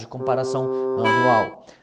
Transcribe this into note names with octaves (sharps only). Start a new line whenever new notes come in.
C3
E4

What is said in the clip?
de comparação anual.